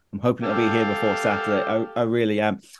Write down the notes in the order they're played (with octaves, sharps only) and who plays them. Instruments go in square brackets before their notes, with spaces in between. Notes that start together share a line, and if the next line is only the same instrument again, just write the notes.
[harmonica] G4 A4 F5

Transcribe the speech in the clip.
I'm hoping it'll be here before Saturday. I, I really am.